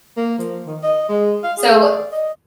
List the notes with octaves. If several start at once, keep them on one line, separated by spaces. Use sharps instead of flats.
A#3
F3
D#3
D#5
G#3
F5
G#4
D5
D#5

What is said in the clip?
So